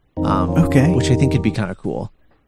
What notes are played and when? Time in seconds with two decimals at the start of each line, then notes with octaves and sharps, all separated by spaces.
0.17 F2 D#3 C4 D#4
0.48 C#4 F4
0.79 F2 D#3 D#4 G4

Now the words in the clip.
Um, Okay. which I think could be kind of cool.